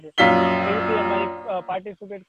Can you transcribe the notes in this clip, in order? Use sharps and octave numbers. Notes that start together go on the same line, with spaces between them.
A#1 F#2 F5 B6 G7